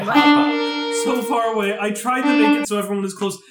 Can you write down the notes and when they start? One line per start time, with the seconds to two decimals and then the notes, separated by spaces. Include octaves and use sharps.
0.15 D4
0.49 A#4
2.23 D4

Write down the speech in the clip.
hop up. So far away. I tried to make it so everyone is close.